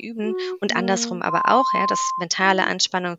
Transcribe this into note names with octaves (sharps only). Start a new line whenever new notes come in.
F#4
A#3
C6
E4